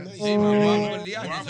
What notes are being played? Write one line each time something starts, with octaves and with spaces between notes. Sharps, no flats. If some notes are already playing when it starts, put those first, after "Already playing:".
G#3